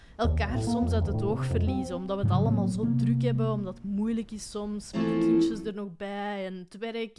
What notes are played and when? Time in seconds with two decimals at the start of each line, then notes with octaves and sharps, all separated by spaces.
0.24 D#2
0.42 B1
0.55 A2
0.67 A#3
0.82 F2
1.00 D2
1.14 A2
1.30 C3
1.50 F2
1.67 C4
2.23 G#2 C#3 F#3 G3
2.45 A2 F#3 A#3 C4
2.82 C3 A#3
4.93 E3 F3 A3 A#3 C4 E4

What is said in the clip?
elkaar soms uit het oog verliezen, omdat we het allemaal zo druk hebben, omdat het moeilijk is soms, met de kindjes er nog bij en het werk.